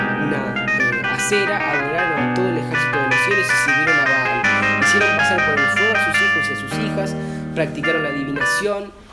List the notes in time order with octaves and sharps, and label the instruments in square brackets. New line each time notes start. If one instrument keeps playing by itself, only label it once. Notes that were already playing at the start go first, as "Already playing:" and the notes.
Already playing: [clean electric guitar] C2 B2 G#3 D#4 G4
F5
D#5
D5
C5
G4 B4
G4 B4
G4 B4
D#4
D#4 G4
B4
F4 G#4
G#4 C5
B2 B3 D4
B4 D5
G#4 C5
B4 D5
C5 D#5
B4 D5
D#5 G5
D5 F5
C5 D#5
G#4 C5
G#2 G3 C4 B4 D5
C5 D#5
D5 F5
D#5 G5
F5 G#5
D#5 G5
D5 F5
D5 F5
D#5 G5
D5 F5
D#2 D#3 G3
D5 F5
C5
B4 D5